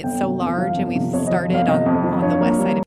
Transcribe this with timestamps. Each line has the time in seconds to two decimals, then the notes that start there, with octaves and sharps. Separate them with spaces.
0.03 G1 G5
0.22 C3
0.40 F2
0.58 F3 F5
0.77 G1
0.95 C3
1.13 F2 C#5
1.27 D#5
1.31 F3
1.50 G1 F5
1.68 C3 D#5
1.86 F2
2.04 F3
2.22 G2 C#5
2.41 A#3
2.58 G3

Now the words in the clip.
it's so large, and we've started on on the west side of